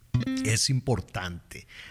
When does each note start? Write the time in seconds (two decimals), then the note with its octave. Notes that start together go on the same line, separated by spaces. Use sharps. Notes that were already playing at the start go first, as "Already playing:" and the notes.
0.14 B2
0.20 A3
0.26 C4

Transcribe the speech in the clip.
es importante.